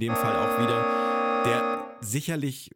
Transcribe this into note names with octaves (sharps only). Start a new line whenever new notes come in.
A#3 C4 D4 C#5 D#6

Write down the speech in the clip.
dem Fall auch wieder, der sicherlich